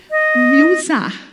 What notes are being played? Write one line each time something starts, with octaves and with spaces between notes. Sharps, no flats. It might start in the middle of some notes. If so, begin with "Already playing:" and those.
D#5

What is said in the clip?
me usar